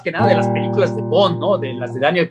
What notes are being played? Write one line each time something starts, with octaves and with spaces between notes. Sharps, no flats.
A#2 G3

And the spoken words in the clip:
que nada de las películas de Bond, ¿no? De las de Daniel